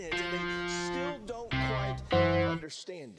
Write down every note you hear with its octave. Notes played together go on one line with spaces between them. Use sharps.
F3
C2 C3
F#2 E3 C5 F#5